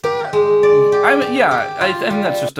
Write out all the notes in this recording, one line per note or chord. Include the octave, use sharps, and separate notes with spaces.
G4
G#3
D5
G4
G4
G4
F4
G3